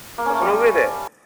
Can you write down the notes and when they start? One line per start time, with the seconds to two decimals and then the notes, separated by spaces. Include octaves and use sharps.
0.18 A#3
0.26 C#4
0.34 A3
0.41 G3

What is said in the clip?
その上で、